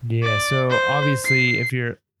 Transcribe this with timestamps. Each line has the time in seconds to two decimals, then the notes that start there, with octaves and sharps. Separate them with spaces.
0.22 D5
0.70 C5
1.26 C7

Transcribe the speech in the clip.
Yeah. So obviously, if you're